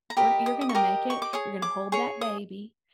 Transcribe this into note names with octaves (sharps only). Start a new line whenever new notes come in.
A#5
G4 A#4 D#5 B5
D#6
D#6
C#6
G4 A#4 D#5 D6
C#6
D6
G#4 C#5 D#6
D6
G#4 C#5 C#6
D#6